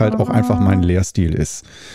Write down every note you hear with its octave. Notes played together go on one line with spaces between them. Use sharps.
B3
A3
B2
B3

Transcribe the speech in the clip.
halt auch einfach mein Lehrstil ist